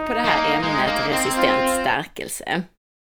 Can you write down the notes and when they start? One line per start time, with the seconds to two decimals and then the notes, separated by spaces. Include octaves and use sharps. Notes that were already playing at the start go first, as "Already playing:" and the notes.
Already playing: D#4
0.24 A#3
0.63 G#3
0.87 A#3
1.13 C4
1.37 F4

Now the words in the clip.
på det här ämnet resistent stärkelse.